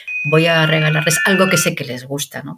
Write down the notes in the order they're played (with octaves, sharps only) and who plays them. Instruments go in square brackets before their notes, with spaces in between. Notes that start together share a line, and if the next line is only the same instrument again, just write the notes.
[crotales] D#7
D#7
F7
F6
D7
F#6
A6
E7
F6